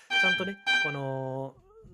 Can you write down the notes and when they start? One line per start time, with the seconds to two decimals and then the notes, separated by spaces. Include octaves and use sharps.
0.11 G5
0.67 G5